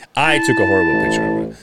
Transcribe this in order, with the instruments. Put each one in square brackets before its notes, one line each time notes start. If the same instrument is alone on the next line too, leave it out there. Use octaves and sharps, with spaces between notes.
[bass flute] E4 [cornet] A5
[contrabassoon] A1